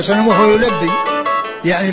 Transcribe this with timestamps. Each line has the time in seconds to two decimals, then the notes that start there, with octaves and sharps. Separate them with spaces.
0.12 F#5 A5
0.30 D4 A4 C#5 E5
0.49 B4
0.68 A3 A4 C#5
0.87 A4 C#5
1.06 D4 A4 B4 D5
1.26 C#5 E5
1.44 A3